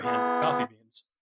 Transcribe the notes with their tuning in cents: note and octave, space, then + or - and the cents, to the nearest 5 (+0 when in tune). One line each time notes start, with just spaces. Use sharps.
B3 +0 E4 +45 G#4 +0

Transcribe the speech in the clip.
hand of coffee beans.